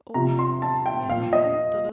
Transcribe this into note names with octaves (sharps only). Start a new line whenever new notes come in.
C3 F3 A#5
C6
A5
G5
A#2 F3 F5
D#5